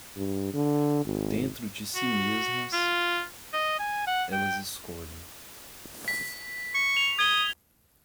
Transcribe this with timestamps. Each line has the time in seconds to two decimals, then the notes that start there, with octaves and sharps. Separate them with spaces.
0.16 G2
0.54 D3
1.05 G#1
1.96 F#4
2.73 F4
3.54 D#5
3.79 G#5
4.07 F#5
4.33 G5
6.08 B6
6.75 C#6
6.97 F7
7.19 D#6 G#6 G7